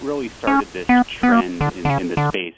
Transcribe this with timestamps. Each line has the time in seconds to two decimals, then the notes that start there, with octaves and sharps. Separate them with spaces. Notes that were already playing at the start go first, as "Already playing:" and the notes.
0.47 C#4
0.89 B3
1.23 B3
1.32 A#3
1.61 D3
1.85 D3
1.90 C#3
2.17 D3